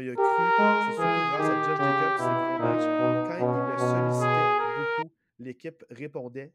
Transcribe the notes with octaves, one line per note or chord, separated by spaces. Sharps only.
G4 A#4
G#3
E3 G#4
D#3 G4
C#3 G4
B2 E4
A#2 D#4
B2
B2 C#4
B2
G#4
A#4